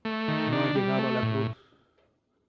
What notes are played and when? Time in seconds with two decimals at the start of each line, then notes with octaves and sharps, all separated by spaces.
0.05 A3
0.28 D#3
0.52 D4
0.75 G3
0.99 A3
1.22 A2